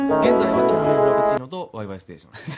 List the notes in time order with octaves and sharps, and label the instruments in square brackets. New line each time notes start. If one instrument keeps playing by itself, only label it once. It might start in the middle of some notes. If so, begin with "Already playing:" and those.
Already playing: [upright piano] C#4
[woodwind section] D#3 [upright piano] A3
[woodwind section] B2 [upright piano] E4
[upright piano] A3
[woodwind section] B2 [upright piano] E4
[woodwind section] G#3 [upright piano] A3
[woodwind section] G#3 [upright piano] E4